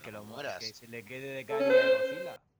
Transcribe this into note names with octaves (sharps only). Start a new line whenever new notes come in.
A4
C#4
C5